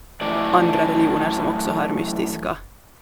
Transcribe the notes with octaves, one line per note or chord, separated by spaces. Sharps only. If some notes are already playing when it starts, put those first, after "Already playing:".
F#2 E3 A3 D5